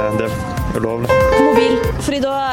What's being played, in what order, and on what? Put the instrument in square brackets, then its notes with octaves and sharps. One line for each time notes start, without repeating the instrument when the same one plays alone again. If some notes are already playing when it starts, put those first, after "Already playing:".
Already playing: [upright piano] C5
C5
A4
A#4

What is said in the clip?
det er ulovlig. Mobil, fordi da,